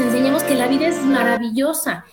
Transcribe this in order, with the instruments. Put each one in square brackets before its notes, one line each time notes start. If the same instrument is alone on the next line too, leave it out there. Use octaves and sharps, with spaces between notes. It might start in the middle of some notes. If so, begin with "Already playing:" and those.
Already playing: [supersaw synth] C3 F3 A3 D4 F4 [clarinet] D5
[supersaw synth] G3 D4 F4
[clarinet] C5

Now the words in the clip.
enseñemos que la vida es maravillosa